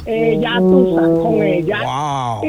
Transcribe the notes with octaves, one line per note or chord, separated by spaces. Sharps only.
D#3
F#3
E3
D#3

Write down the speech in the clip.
Eh, ya tú sabes, con ella. Wow.